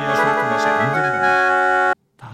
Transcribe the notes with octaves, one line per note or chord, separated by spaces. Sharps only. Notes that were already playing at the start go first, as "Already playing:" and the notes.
Already playing: A3 D4 G#4
C#5
B4
A4
B4
C#5
D5
E5
C#4 F#4 F#5
G#5
F#5
G#5